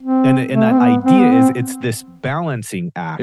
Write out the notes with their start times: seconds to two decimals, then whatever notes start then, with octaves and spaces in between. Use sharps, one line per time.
0.03 C4
0.53 A3
0.71 C4
0.78 B3
1.04 C4
1.19 B3
1.31 C4